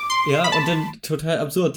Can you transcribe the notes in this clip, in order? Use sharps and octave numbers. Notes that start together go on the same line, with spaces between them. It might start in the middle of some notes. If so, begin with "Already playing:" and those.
Already playing: D6
C6
B5
A5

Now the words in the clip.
Ja, und dann total absurd.